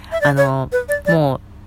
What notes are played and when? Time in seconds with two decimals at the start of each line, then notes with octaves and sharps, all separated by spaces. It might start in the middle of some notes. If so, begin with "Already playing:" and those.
0.12 E5
0.21 D5
0.37 C#5
0.72 B4
0.88 D5
1.06 D5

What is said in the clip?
あの、もう、